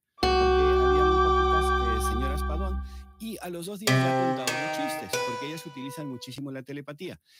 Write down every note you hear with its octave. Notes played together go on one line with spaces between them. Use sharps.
C2 F#4 G5 D6
C3
D#3
B4